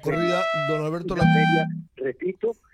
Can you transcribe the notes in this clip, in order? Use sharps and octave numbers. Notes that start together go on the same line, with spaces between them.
E5
E3 G3 A#3 G5